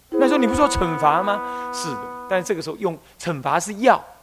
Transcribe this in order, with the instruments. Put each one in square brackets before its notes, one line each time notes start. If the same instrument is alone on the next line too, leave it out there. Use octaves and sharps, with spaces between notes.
[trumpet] B3 [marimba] E4 G#4 C5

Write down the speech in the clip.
那时候你不说惩罚吗？是的，但是这个时候用惩罚是要，